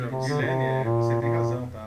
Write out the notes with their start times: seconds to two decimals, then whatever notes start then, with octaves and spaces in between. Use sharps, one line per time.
0.10 C3
0.29 D3
0.42 A#2
0.47 C3
0.84 A#2
1.21 A#2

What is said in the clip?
Dilene, é, você tem razão, tá?